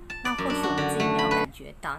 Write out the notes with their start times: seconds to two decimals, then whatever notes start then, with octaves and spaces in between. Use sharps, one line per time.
0.10 A5
0.25 D5
0.38 F#2
0.50 D4
0.63 F#4
0.78 D3
1.00 A3
1.19 B5
1.31 B4